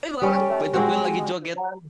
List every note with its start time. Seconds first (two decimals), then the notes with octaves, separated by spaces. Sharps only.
0.22 G3 C#4
0.73 G#3 C4 F#4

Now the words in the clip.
eh, bukan- lucu kan? Peter Quill lagi joget.